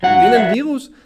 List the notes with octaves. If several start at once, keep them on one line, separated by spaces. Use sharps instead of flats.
F#3 F#5
F#3 E5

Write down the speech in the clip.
Mm. Det er en virus,